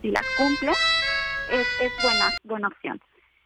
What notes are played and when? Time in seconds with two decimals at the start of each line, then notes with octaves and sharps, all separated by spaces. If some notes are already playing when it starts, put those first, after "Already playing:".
0.21 C5
0.71 E5
1.02 C#5
1.50 B4
1.99 F5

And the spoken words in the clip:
Si las cumple, es, es buena, buena opción.